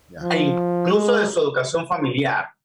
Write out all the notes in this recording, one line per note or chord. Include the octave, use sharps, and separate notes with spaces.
F3
G#3